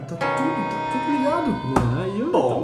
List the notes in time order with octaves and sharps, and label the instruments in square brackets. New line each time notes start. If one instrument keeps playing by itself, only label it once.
[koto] B2 D#3 C#4 [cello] D#4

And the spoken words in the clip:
Tá tudo, tá tudo ligado. Aí eu, Bom.